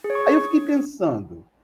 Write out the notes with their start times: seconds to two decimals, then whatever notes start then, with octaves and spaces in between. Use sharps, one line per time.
0.04 G#4
0.10 C#5
0.15 C#6